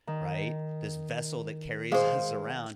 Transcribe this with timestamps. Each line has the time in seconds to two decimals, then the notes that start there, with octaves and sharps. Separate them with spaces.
0.07 D#3
1.92 G#3 G#4 A4 C5 F5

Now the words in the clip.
right? This vessel that carries us around.